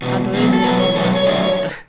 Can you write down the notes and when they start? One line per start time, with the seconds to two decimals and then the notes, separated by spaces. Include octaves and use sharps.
0.02 E2 B2
0.34 E2 B2 F#3
0.54 A4
0.64 E2 B2 F#3 B4
0.80 C#5
0.95 E2 B2 F#3 A4
1.16 C#5
1.27 F#2 D3 F#3 A3 D5
1.43 C#5